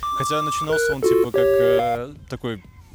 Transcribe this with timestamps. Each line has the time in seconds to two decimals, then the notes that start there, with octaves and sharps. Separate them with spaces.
0.03 D6
0.70 A#4 F#6
1.03 F4 F#4 A4
1.34 G4 C#5
1.79 F5